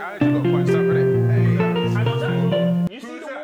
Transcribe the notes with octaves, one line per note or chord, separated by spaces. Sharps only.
C3 D4
F3 F4
F3 G4
C3
A#2
F3
F3 A4
A#4
A#2
C3 A#4
F3
F3 D5